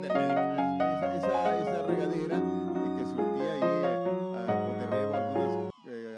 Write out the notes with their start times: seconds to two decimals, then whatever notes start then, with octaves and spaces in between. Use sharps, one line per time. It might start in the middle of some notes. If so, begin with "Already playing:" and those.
Already playing: F#3
0.10 D#5
0.14 C#3 C#5 F5
0.29 F5
0.36 D#5 F#5
0.58 F#2 F5 G#5
0.80 D#5 F#5
1.02 F#2 C#5 F5
1.23 C5 D#5
1.34 G#5
1.45 G#3 D#5 F#5
1.67 C#5 F5
1.88 F3 D#4 F#4
2.31 F#2 D#4 F#4
2.68 F4
2.75 F#2 D#4 F#4
3.18 G#3 F4 G#4
3.39 G#4 C5
3.62 F3 C5 D#5
3.83 C#5 F5
4.05 F#3
4.48 G#2 D#5 F#5
4.92 G#2 C5 D#5
5.13 C#5 F5
5.35 F#3 F4 G#4